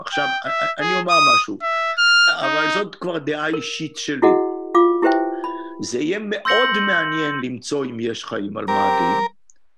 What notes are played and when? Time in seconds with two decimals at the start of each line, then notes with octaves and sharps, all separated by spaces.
0.13 G5
0.46 E5
0.80 G#4
1.10 D#6
1.62 E5
1.98 F6
2.43 D#4
3.53 A#4
4.22 E4 F#4 G#4 D#5 F#5
4.75 F4 F5 D6
5.02 E4 G4 B4 C5 E5 G5
5.44 B5
6.45 C6 E6 G6 A#6 C#7 F#7
8.68 C4 G4 A#4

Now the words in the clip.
עכשיו, אני אומר משהו, אבל זאת כבר דעה אישית שלי. זה יהיה מאוד מעניין למצוא אם יש חיים על מאדים,